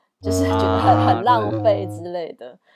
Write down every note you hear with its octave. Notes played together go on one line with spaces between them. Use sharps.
F#2
G#2
A2
G#2
A2
G#2